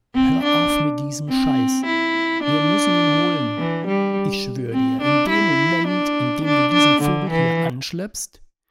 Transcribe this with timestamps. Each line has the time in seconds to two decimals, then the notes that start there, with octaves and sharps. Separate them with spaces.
0.15 C4
0.43 D4
1.29 C4
1.86 E4
2.43 D4
3.58 E3
3.87 G3
4.72 C4
5.02 D4
5.29 E4
5.87 D4
6.44 D4
6.73 D4
7.01 D3
7.30 E3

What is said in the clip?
Hör auf mit diesem Scheiß. Wir müssen ihn holen. Ich schwöre dir, in dem Moment, in dem du diesen Vogel hier anschleppst,